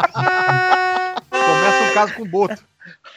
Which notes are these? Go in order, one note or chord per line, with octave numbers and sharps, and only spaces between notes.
F#4
C4 G4